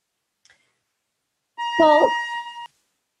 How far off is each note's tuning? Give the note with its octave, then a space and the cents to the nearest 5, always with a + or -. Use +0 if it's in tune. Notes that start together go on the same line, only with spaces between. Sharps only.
A#5 +25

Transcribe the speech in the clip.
Well,